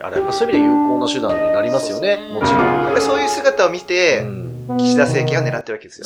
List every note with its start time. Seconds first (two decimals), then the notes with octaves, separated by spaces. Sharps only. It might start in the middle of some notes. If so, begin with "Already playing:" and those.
0.16 G4
0.53 D4
1.29 D#5
2.41 B1 F#2 C#3 A#4
2.59 F4 G#4 F#5 D6
2.88 C#4 G#4 A4
3.14 G#5
4.20 B2
4.69 B3
5.08 C3 D#3